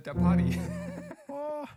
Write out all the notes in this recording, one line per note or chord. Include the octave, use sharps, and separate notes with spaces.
E2 B2 F3